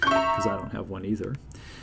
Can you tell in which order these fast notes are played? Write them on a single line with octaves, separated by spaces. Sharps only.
G6 C#6 E5 A#5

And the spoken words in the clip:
because I don't have one either.